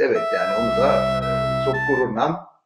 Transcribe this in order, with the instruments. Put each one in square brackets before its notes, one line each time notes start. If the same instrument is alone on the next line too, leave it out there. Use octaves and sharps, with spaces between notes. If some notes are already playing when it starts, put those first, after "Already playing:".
[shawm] E5
[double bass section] C2
[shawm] E5
A5